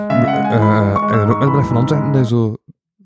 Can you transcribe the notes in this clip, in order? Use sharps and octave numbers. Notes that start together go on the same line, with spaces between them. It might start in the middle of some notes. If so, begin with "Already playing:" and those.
Already playing: G#3
C#3 E5
F#5
G#3
G#5
E3
B5
G#3
C#6
G#3
E6
G#2
C#6
E3 B5
G#2
G#3